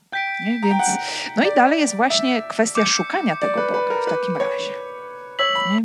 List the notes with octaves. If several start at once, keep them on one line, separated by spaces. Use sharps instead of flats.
G5 G6 B6 D7
A#5
G5
F#5
D5
E5
D6 G6 C#7
D5
B4
B4
A#4
B4
C#5
C#5 E6 B6 F#7
B5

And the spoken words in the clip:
Nie? Więc, no i dalej jest właśnie kwestia szukania tego Boga w takim razie. Nie?